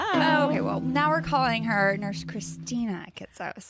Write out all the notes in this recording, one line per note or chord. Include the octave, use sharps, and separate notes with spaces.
D#3 E3 C4 D4 C#5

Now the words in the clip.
Oh, okay. Well, now we're calling her Nurse Kristina Kitsos.